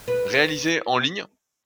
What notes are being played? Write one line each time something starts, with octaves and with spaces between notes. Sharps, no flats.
B4